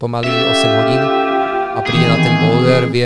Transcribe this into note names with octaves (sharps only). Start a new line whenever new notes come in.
C#4 F4 G4 A4 E5
D#3 E3 B3 C4 G#4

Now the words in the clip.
pomaly 8 hodín a príde na ten boulder, vie